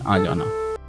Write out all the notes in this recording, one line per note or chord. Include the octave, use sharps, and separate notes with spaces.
A4
G#4
A4